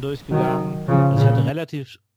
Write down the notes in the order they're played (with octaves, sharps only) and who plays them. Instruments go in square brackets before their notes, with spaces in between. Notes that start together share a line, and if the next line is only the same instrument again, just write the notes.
[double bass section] D#3 F#3
C#3 F3
A#2 C#3